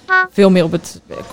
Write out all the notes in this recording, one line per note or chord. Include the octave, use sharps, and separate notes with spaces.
F#4